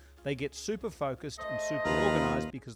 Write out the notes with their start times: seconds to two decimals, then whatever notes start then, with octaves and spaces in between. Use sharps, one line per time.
1.39 A3 C5 D#5
1.85 D#2 F4 B4 A#5